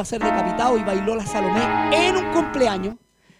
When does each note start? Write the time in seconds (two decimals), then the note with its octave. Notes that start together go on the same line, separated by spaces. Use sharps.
0.21 A3 D#4 F4
1.25 D#4 G#4
1.56 A2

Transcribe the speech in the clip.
a ser decapitado y bailó la Salomé en un cumpleaños,